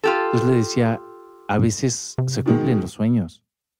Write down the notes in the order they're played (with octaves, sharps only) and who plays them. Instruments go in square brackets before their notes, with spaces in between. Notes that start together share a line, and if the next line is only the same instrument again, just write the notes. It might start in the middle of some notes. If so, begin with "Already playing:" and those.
[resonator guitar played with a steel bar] F4 G4 A4
[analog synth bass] C3
[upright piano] B2 D#3 G#3